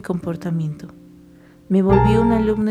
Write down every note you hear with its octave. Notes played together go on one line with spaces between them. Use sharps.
B1 G#4 A#4 A5